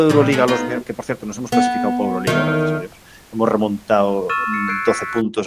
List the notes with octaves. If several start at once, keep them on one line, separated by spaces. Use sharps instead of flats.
A#2 F3 G3
G#3 A3
B3 D#4 F4
B3
E2 D#3
C#6 E6 F6 A6 D#7 E7
E6 A6 C7 C#7
E6 F#6 G#6 C7 D7
B6
F#6